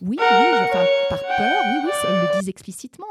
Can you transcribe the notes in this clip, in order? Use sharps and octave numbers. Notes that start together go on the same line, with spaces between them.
A#4 F#5
C#5
F#5 G5
D5